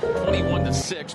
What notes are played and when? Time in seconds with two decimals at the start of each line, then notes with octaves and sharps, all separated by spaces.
0.03 A#4
0.15 C#5
0.27 F1 D5
0.51 C#3